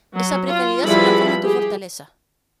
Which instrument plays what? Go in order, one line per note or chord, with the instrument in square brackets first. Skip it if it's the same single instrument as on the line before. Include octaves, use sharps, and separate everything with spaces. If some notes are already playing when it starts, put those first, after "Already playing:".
[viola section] F#3
F4
F3 G3 E4 G#4 B4 B5
G4 G#4